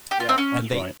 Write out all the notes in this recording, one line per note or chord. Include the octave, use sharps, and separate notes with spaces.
G4
F4
C4
C#4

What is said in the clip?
Yeah, that's and they right.